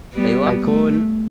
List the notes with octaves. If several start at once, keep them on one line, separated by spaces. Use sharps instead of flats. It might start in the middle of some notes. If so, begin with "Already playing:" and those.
G3 B3
A3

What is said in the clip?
أيوه حيكون